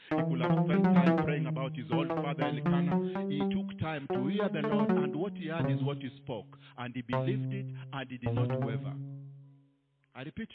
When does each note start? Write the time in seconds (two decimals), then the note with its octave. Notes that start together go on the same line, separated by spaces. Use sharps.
0.11 D#3
0.18 E3
0.43 F3
0.50 E3
0.57 F3
0.73 G3
0.84 F#3
0.96 F3
1.06 E3
1.18 D#3
1.92 E3
2.10 E3
2.17 D#3
2.41 D3
2.66 F3
2.91 F#3
3.15 G3
3.40 G3
4.10 F#3
4.15 G3
4.40 G#3
4.64 A3
4.72 G#3
4.79 A3
4.89 F#3
5.59 C3
5.64 C#3
7.13 C3
8.26 A#2
8.37 B2
8.50 C3
8.62 C#3